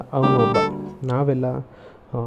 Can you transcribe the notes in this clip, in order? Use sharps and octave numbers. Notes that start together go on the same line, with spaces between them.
D2 D3 G3 A#3 G4
G4
A4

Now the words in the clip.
ಅವನು ಒಬ್ಬ. ನಾವೆಲ್ಲ